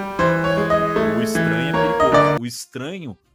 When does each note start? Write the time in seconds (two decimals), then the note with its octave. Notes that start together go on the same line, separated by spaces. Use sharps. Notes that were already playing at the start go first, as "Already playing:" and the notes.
Already playing: G3
0.19 E3 C5
0.44 C#5
0.57 G#3
0.70 D#5
0.96 A3
1.35 E3
1.73 A#3 C#5
2.00 D#5
2.12 D3 D5